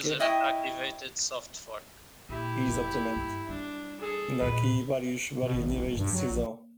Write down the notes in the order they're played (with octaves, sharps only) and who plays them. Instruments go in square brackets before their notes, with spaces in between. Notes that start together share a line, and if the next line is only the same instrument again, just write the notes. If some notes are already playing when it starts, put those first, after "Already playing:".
[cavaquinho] E4 D#5 G5 C#6
[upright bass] A#2 [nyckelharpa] E4 G4
[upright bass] F1
G2
[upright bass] G3 [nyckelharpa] D4
[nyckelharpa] G#4 A4
[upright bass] E2 A#2 [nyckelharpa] B4
[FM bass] B2
G#1
A1
D#1
G2
F#3
A#1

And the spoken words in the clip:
User Activated Soft Fork. Exatamente. Ainda há aqui vários, vários níveis de decisão.